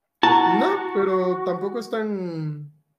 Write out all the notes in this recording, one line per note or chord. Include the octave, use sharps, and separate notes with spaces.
E4 F#4 A5 A#5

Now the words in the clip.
No, pero tampoco es tan